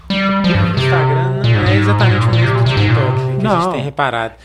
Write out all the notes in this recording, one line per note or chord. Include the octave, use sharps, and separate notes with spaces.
G3
F3
G2
C3
A#2
G#2
G#2
A#2
G#2
A#2
A#2
C3
A#2
C3
G#2
A#2
C3